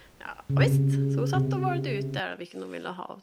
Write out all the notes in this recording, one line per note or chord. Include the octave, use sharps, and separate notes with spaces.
C#3
C3
C#3
C3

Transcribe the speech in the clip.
Ja, visst. Så satt de valde ut där vilken de ville ha.